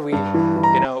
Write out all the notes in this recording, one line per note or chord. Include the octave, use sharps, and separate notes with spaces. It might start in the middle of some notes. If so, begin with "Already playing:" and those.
G2
E3
E3
A#5